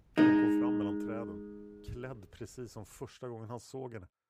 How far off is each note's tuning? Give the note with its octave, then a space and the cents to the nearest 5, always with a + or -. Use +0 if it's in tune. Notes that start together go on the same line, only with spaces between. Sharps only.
G#3 -10 D#4 +0